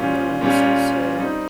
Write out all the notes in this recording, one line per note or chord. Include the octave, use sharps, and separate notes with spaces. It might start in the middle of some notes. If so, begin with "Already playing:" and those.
Already playing: A#2 G3 C#4 F4
A#2 G3 C#4 F4
G3 C4 D#4